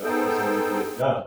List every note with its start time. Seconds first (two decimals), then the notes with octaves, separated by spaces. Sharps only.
0.04 B3 D#4 G#4 A4 C5 G5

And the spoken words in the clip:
ja, für uns dann irgendwie, ja,